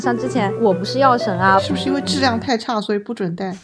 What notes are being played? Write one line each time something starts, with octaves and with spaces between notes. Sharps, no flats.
B1 F#4
A4
G4
F#3
A4
B1 B4
B1 D5
E5
G2
C5
D5
F#3 G4
F#4
G2 F#4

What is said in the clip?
像之前我不是药神啊，是不是因为质量太差，所以不准带？